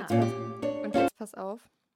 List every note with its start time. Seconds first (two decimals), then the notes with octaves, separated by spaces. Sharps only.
0.10 A#2 C#4 F4
0.22 G4
0.62 D4 C#5
0.94 C#4 F4 A4 C5